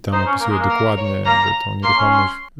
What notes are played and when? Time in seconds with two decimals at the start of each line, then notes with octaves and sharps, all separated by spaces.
0.12 D#4 C5
0.26 C#4
0.40 A#3 A#4
0.51 G#3
0.59 A#3
0.70 A#4
0.97 C#5
1.25 A#3 A#5
1.83 A#3 C6
1.97 C#4
2.12 C6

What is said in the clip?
tam opisuję dokładnie jakby tą nieruchomość,